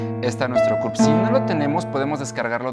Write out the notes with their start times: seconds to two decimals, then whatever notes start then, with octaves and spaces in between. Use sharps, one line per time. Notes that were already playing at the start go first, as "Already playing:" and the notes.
Already playing: A2 A#3
0.55 E5
0.99 A#2 A3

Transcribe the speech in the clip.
está nuestro CURP. Si no lo tenemos, podemos descargarlo